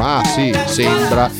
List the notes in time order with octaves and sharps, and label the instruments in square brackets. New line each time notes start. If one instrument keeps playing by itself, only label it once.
[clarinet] D#4 [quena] G#5
[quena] F#5
E5
D#5
[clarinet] E4 [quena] C#5
[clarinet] E4
[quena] F#4
[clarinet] D#4 [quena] G#4
[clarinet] C#4
B3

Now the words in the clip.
ah sì, sembra,